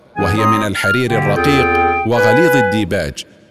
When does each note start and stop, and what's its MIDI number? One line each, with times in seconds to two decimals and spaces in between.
0.16 0.35 52
0.16 0.35 59
0.16 0.35 62
0.16 0.35 68
0.16 0.35 80
0.37 0.61 45
0.37 0.61 60
0.37 0.61 73
0.37 0.61 82
0.37 0.61 84
0.37 0.61 87
0.76 0.99 89
1.08 1.34 47
1.08 1.34 50
1.08 1.34 58
1.08 1.34 67
1.35 2.03 40
1.35 2.03 60
1.35 2.03 65
1.35 2.03 68
1.35 2.03 69
1.35 2.03 79
2.15 2.79 71
2.15 2.79 80